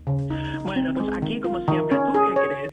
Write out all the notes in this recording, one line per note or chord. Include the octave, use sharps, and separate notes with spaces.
C#3
D#4
D#4
C4
G#3
D#3
F4
D#3
C#4
G#4
C#5